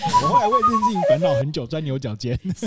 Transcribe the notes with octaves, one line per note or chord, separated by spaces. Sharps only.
G#5
B5
C#6
B5
G#5
C#6
D#6
C#6
B5
G#5
C#5
D#5
C#5